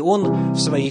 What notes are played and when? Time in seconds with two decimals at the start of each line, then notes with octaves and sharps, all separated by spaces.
0.22 C3 E3 G3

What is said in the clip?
он в своей